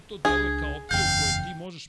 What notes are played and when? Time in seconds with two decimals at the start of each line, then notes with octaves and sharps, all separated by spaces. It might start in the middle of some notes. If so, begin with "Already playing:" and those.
0.25 C#2 D4 G#4 G#6
0.91 F#1 E2 C#3 F5 G5 G6